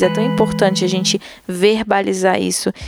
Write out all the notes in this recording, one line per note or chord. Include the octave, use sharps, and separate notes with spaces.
E3 G#3 B4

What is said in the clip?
É tão importante a gente verbalizar isso